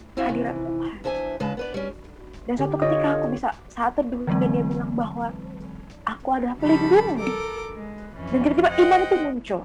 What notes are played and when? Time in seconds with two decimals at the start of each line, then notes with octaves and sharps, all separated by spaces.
0.17 C4 E4 F#4 E5 F5 G#5
0.29 C3 D#3 E3
1.04 E2 D4 C5 E5 G#5
1.40 C#3 G#3 B4 A5
1.57 B3 B4 D5
1.74 G3 C#4
2.59 D3 G4
2.82 D3 F4 C#5 D#5
4.27 D3 E3 F#3 G#3 C4
6.60 C#3 F3 G3 A4 B5
7.17 A4 A#4 D6
7.74 G#3
8.16 F2 E3 C#4
8.70 C5 D#5 F#5 G5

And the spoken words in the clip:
hadirat Tuhan. Dan suatu ketika aku bisa saat teduh dan dia bilang bahwa aku adalah pelindungmu. Dan tiba-tiba iman itu muncul.